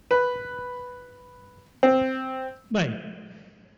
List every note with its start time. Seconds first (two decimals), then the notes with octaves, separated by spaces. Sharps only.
0.11 B4
1.83 C4